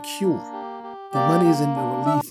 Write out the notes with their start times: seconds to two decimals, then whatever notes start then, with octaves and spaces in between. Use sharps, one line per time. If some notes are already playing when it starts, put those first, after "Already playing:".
Already playing: D4
0.23 A#3
0.53 G4
0.84 G4
1.14 A#3 D5
1.45 A#3
1.76 D4
2.06 E5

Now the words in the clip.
cure. The money is in the relief